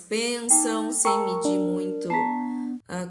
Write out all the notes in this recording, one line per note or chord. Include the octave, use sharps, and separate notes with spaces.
D#4 A4 G5 D6
A#4 G5 A5 A#5 C#6 E6
D4
B3 A5 A#5 C#6 B6 C7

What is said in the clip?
pensam, sem medir muito uh,